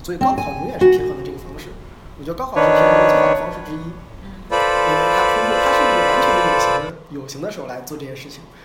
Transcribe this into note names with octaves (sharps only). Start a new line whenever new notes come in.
C4
G#5
F#4
D#3 D4 B4 C#5
F4 A4 B4 C5 D5 B5